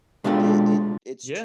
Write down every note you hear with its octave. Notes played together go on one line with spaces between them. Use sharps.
B2 G#3 D4 F4 G4 A4